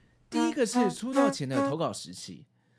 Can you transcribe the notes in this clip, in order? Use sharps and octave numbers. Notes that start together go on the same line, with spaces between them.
A#3
B3
C#4
C#4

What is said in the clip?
第一个是出道前的投稿时期，